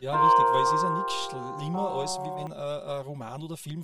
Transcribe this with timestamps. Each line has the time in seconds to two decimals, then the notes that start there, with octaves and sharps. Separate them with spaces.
0.13 F4 A#4 C5
0.65 G4
1.74 F#3